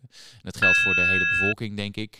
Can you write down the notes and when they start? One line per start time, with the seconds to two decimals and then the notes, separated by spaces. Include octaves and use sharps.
0.62 F6 G#6 E7